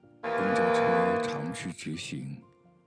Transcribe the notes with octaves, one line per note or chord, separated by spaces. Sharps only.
D#2 E3 A#3